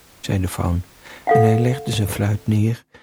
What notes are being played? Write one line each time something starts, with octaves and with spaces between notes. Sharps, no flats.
A4 F5 F#5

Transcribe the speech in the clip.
zei de faun, en hij legde zijn fluit neer